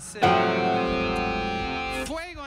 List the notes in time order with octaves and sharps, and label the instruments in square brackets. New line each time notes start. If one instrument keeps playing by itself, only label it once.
[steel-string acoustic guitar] G#2 F#3 G5 [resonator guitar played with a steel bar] F3 A3 [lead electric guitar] C4 G4 [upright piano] F#5